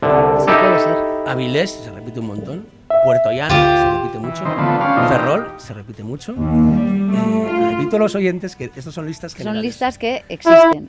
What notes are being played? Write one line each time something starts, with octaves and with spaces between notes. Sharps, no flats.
C2 D3
D#4 E4 G4 A4
E5
D2 F4 G4 C5
E3
D#3 E3 C4
D3 F3 A3 B3
G3 C#4 D4 F5
B2 E3 A3 C4 D#4 F4
D#4 G4
D#2
G3
A3
F4
E4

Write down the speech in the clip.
sí, puede ser. Avilés se repite un montón. Puerto Llano se repite mucho. Ferrol se repite mucho. Eh, repito a los oyentes que estas son listas Son generales. listas que existen.